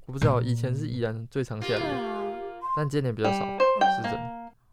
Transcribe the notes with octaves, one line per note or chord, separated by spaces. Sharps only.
A#2
A#3 F4 G4
C6
G3
C5
G5
A#3